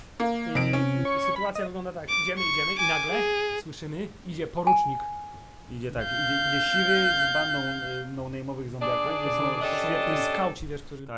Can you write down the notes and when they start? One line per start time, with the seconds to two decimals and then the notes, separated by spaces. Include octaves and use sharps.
0.20 A#3
0.55 F2 C3 D7
0.73 C#4
1.05 C#5 C#6
1.36 B5
1.55 D#5
2.09 D6
2.38 C#6
2.78 G#5 D6
3.11 G#4
4.67 G#5
6.05 F5 G6
8.81 D4 G#4 D5
9.62 C#4 D4 G4 A4 D#5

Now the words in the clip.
y, y, sytuacja wygląda tak, idziemy, idziemy i nagle słyszymy, idzie porucznik. Idzie tak, idzie, idzie siwy z bandą y, no-name'owych zombiaków. Tak, to są, było to świetnym... są skauci, wiesz, którzy Tak.